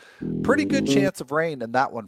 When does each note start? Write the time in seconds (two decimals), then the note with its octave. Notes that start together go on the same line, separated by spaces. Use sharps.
0.20 E1
0.49 G2
0.69 G#1
0.87 C#3